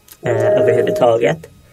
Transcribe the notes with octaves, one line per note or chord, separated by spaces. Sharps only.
G#3 F4 G4 G#4 D#5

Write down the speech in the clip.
eh, överhuvudtaget.